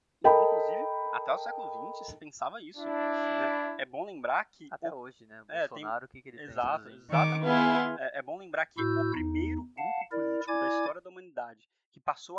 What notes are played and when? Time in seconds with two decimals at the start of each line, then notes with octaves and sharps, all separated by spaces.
0.24 A4 A#4 D#5 G5 A5 B5
2.77 D4 E4
7.09 D#3 C#6 D6
7.44 B3 E4 G#4 F5 G#5 C6
8.78 A2 E4 F#4 E6 G6
9.15 E2 D#4
9.78 F5 F#5 A5
10.12 E4 A#4 D5
10.48 E4 D5 G#5 D6 G#6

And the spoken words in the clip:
inclusive, até o século XX se pensava isso. Né? É bom lembrar que. Até o... hoje, né? O é, Bolsonaro, o que, que ele Exato, pensa? Exatamente. É, é bom lembrar que o primeiro grupo político da história da humanidade que passou